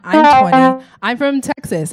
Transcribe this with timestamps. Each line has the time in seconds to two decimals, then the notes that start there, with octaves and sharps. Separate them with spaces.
0.13 D#4
0.24 D4
0.33 C4
0.52 C4